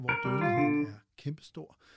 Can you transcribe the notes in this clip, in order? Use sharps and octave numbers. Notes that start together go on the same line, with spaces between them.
A#4
G3
F4
D3